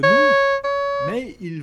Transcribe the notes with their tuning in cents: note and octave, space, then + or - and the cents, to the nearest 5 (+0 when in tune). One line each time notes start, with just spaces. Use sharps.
C#5 -5
C#5 +25